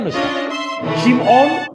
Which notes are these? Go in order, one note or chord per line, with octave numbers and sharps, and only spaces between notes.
C#4 D4 F4 D#5
E5 C6
B2 D#3 E3 A3
F#5 A5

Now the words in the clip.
no está. Shimon